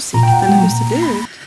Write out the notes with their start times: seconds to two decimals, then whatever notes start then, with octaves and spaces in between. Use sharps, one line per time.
0.14 A#2 A#5
0.23 G5
0.32 F#5
0.41 G5
0.58 A#3 A#5
1.03 A#3 B5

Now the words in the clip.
sikt? Eller hur mm. ser det ut?